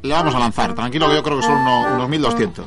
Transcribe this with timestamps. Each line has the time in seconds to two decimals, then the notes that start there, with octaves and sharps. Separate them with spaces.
0.17 D#4 G4
0.58 A#3
1.00 D#4 G4
1.41 A#3 A5
1.82 D4 G4
2.24 A#3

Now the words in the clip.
le vamos a lanzar. Tranquilo que yo creo que son uno- unos 1200.